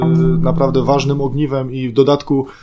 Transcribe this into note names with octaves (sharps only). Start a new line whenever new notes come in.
E3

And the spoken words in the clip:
naprawdę ważnym ogniwem i w dodatku,